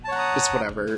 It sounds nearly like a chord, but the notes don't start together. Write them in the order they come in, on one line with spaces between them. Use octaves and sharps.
A5 C#5 F#5 A#5 D#6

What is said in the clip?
It's whatever.